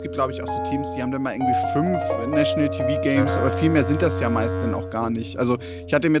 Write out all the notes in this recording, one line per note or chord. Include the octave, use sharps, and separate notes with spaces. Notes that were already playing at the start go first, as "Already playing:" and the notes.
Already playing: F2
G#5
F#2 F#5
F5
D#5
F5
D#5
C#5
D#5
D#5
G#2
F#2 F5
F2
F#2
F2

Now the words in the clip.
gibt glaube ich auch so Teams, die haben dann mal irgendwie fünf National TV Games, aber viel mehr sind das ja meist dann auch gar nicht. Also ich hatte mir